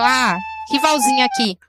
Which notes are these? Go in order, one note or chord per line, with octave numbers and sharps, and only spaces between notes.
G#5
A5
A5
G#5
G5